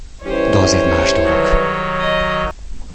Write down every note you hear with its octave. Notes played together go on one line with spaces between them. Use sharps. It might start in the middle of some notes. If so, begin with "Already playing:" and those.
G2 D3 E3 C#4 G4 C5 C#5
D#3 F#3
D#5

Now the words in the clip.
De az egy más dolog.